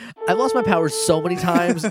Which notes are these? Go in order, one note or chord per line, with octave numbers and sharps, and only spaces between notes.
A4
A4
F#4